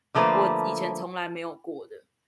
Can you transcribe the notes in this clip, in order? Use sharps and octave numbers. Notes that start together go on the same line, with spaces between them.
D3 F3 A3 A#3 B4 C5